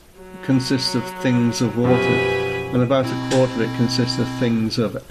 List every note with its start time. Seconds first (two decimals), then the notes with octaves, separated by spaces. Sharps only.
0.19 F#3
1.84 F#2 B2 F3 G4 B4 G#5
3.03 B2 C4 E4